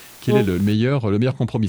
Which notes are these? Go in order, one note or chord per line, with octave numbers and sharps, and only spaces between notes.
G#3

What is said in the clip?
quel est le meilleur, le meilleur compromis.